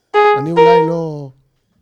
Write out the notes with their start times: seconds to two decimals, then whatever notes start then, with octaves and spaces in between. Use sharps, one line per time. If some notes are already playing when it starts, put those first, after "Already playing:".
0.15 G#4
0.57 A#4